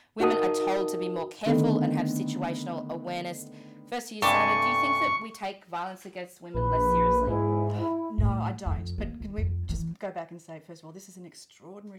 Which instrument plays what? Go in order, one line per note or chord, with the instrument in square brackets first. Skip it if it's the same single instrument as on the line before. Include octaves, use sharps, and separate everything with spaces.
[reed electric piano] D#4 F#4 A#4 A5 D#6
[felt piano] D3 D#3 A3 B3 C4
[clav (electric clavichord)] G2 C3 [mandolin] A3 G#5 D6 [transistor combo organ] C#6
[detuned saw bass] A#1 [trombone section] B4
[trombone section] E2 E4 G#4 [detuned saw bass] G#2
[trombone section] E4
[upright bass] A2
F2
A#3
D#2
F2
E3